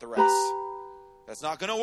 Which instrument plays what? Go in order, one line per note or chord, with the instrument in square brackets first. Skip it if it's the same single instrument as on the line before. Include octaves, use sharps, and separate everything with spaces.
[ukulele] G4 B4 A#5 B5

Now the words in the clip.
the rest. That's not going to